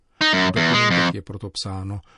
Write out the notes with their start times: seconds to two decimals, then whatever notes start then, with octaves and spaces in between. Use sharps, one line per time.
0.21 D#4
0.33 F#2
0.56 E2
0.74 G#3
0.91 F2